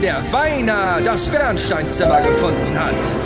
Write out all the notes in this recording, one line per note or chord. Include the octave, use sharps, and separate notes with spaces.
E5
F#5
A#4